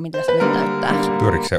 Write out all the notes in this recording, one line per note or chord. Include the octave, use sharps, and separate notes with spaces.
C5
B4
D3 G3 A#3 A#4
D3 G3 A#3